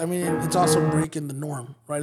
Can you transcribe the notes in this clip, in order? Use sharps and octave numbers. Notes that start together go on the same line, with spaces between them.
D#3
E2 E3
E3
D#2 D#3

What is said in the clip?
I mean, it's also breaking the norm, right?